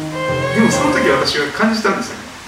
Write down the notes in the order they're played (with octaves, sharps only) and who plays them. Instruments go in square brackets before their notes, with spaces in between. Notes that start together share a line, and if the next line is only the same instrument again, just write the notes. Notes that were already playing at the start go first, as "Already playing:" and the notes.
Already playing: [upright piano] D#3
[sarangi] C5
[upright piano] F1
[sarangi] C#5
[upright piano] D#2 [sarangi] C5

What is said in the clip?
でもその時私は感じたんですよね。